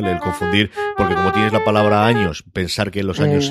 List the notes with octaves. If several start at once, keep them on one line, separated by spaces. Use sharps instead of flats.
F4
D4
G#4
G#4
G4
G#4
G4
G4
A4
G#4
A#4
G#4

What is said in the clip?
El, confundir, porque como tienes la palabra años, pensar que los años mm.